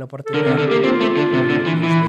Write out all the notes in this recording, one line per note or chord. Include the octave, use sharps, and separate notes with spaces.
A4
D3 A#4
C3
A4
D3
A#3 G4
C4 F4
A3
D3
C3
D3
E3
E3 E4